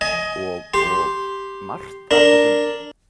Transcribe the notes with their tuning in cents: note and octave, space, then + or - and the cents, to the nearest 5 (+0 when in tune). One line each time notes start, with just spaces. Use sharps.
D#5 +15 G#5 +30
G4 +0 C6 +0
D4 +0 A#4 +0